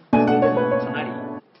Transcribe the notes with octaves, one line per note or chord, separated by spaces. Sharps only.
B2 A3 D4 G#5
F#5
C#5
B4
C#5